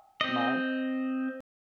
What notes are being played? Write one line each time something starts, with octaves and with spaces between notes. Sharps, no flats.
C4 D#5